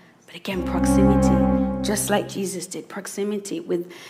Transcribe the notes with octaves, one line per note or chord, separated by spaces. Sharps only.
C2 C4 C#4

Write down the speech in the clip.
But again, proximity, just like Jesus did, proximity with